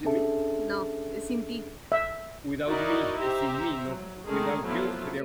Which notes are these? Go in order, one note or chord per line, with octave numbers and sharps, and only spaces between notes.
C#4 D4 G#4 A4 E5 A5
E5
D#4 E4 F#4 A#4 D5 D#5
G4 C5 E5 A#5
F#3
D#3 G#3 A3 G#4 A#4
F3 F#3 A3 B3 E4 F4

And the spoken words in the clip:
sin mí? No. Es sin ti. Without me. Es sin mí, no without you. Sería